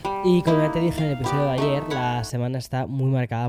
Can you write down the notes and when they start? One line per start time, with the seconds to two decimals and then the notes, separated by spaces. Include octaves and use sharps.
0.05 G3
0.47 A#3 D#4 E4
0.98 F5
1.24 B3 G4 D5
1.58 A3 D#4 E5
1.90 C#5 F#5 B5